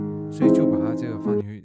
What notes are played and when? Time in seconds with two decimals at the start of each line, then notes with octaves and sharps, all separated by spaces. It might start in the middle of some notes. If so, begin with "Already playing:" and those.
Already playing: G#2 D#3
0.41 E3 G#3 C4 D#4
1.25 G#3